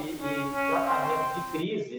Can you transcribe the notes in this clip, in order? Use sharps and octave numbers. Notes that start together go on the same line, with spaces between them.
C#4
C#4
C4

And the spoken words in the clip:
e, e, tratamento de crise,